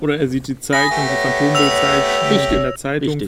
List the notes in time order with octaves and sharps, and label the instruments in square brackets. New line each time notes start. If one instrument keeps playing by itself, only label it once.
[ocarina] G#5 [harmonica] B5 D#6 [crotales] A#6
[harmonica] A3 B3 G4
[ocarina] C#5
[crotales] E6 F7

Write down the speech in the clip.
Oder er sieht die Zeichnung, die Phantombildzeichnung Richtig, in der Zeitung richtig.